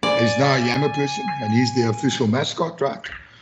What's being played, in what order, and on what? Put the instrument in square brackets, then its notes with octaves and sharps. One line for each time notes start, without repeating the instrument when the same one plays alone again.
[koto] D5 [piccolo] G#5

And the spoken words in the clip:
is now a Yammer person, and he's the official mascot, right?